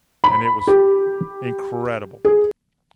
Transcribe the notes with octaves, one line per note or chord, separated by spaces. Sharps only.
B5
G4
G#4